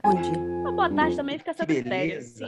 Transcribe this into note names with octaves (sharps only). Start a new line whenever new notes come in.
F2 G#5
G2
F2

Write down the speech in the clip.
Bom dia. Uma boa tarde também fica essa beleza.